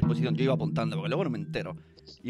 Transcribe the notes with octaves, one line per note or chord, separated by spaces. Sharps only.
D#3 E3 G3 A#3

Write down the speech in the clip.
disposición, yo iba apuntando, porque luego no me entero. Y